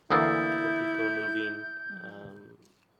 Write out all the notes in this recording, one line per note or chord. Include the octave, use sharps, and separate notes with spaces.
D2 E3 A#3 E4 D#6 E6 G6 A6